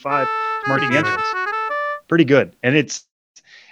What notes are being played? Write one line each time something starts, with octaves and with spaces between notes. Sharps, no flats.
A4
G#4
G#4
E4
F#4
A4
F#4
G#4
A4
D5